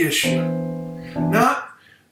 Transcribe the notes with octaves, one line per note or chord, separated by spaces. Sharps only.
E3 B3 D4 C5
E3 B3 D4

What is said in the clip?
issue. Not